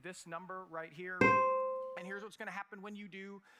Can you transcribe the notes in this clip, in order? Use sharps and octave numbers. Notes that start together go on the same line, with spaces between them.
C5